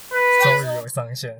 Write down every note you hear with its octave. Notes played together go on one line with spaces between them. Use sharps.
B4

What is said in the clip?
虽终于有上限。